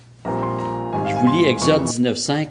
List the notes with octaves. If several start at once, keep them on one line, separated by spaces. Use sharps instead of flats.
A#1 A#2 G3 C4 A#5
C6
A#5
G#1 G#2 G3 C4 G#5
F5
G#5
C6
F1 F2 C3 E3 C#6